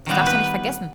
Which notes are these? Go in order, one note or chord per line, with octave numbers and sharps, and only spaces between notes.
D#3 G3 B3
B4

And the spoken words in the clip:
Das darfst du ja nicht vergessen.